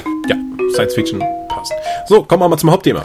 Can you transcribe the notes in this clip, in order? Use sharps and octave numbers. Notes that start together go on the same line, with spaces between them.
D#4
C4
F#4
B4
E4
F5
A#5
D#5
F5